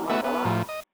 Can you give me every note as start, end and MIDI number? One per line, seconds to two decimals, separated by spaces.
0.09 0.21 57
0.09 0.21 59
0.09 0.21 66
0.09 0.21 76
0.24 0.44 59
0.45 0.62 45
0.45 0.62 53
0.69 0.80 75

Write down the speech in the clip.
masalah